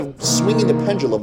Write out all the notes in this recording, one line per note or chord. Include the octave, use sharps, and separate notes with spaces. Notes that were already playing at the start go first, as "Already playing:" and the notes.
C3 D#3 E3 A#3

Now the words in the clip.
of swinging the pendulum,